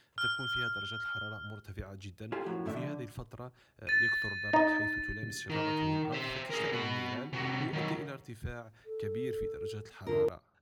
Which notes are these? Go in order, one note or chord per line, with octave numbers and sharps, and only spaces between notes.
F6
F4 G4 A4 C5 G#5
F#2 A2 F3 F#3
F#2 D3 F3 A3 E5
D3
A6 D#7
D#4 D#5
D#3
C5 E5
G#4 A#4
B3 F#4
C3 F#4
D#3 F#3
A4
D3 F4 A#4